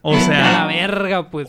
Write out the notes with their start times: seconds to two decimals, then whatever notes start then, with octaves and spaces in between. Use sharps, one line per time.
0.09 F#3 B3 E4 A4
0.39 F#3 A#3 D4 F#4 A#4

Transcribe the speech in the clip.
O Vete sea- a la verga, pues.